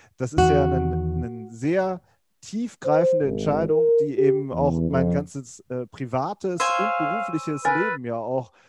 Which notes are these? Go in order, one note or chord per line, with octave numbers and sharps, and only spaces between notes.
E2 D#3 F#4
C5
G#1
A#4
G4
E2
F2
C5 C#5 F5 G#5 E6 D#7
A#4 B4 G#5 A6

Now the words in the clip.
das ist ja eine sehr tiefgreifende Entscheidung, die eben auch mein ganzes äh, privates und berufliches Leben ja auch